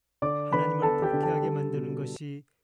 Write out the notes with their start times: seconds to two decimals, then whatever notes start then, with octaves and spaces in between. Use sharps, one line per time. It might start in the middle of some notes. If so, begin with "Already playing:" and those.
0.22 D3 D5 D6
0.53 D3 B4 B5
0.82 B3 A4 A5
1.02 G4 G5
1.13 D3
1.22 A4 A5
1.42 G3
1.73 B2